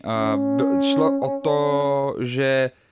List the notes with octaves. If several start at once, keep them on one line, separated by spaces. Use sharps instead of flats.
C#4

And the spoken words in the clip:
Uh, šlo o to, že